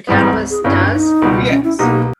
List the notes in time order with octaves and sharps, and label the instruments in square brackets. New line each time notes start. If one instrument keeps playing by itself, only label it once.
[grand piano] G#1 G#2 E3 G3 B3 [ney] B4
[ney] G#4
[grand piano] G1 G2 G3 C#4 [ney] E4
[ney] D#4
[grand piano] C#2 B2 G3
[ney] C#4
E4
[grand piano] B1 B2 A#3 D#4 [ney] G4